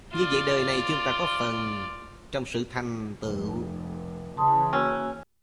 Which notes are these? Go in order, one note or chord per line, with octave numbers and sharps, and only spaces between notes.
F4 D5
F1
C#3 E3 A5 C6 D#6
A#3 C#4 F#4 E6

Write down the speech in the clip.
Như vậy đời này chúng ta có phần Trong sự thành tựu.